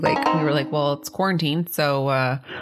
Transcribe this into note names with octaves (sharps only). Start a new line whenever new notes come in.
D#4
C#4
C4 D#4